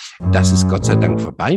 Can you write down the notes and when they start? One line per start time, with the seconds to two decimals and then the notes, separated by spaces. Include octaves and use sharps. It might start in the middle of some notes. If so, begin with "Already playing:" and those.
0.19 F#2
0.80 A1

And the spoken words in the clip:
Das ist Gott sei Dank vorbei.